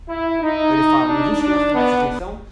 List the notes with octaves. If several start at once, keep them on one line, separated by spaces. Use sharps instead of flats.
E4
D#4
D4
D4
B3